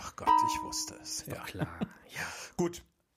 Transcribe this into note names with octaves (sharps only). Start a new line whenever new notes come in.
D#4 A#5 B5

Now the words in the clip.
Ach Gott, ich wusste es. Ist ja. doch klar. Ja. Gut,